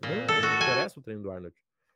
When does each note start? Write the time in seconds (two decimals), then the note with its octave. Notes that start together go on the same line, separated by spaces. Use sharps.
0.03 A#2
0.28 A4
0.43 F#4
0.61 G#5